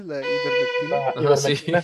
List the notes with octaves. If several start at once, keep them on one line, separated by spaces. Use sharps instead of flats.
B4